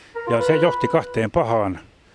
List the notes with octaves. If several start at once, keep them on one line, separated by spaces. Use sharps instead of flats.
A#4
F4
B4